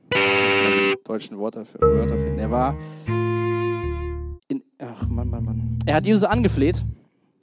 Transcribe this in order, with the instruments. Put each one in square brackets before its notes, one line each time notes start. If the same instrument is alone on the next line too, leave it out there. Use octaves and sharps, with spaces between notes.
[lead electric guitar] G4 B4
[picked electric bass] D2 [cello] C#3 G#3 [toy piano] A#4
[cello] D#3
[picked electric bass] A2 [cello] F4
[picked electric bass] D1
[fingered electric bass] C#2 G2 A#3
D#1 A#2 A3 A#3
C3 G3
C#2 A2 E3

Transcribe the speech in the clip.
ich muss mal die deutschen Wörter, Wörter finden, er war, in, ach Mann, Mann, Mann. Er hat Jesus angefleht,